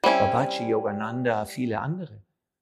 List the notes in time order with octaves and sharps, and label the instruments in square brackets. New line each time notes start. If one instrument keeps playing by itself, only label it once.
[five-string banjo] G3 C4 C#4 E4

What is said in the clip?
Babaji, Yogananda, viele andere,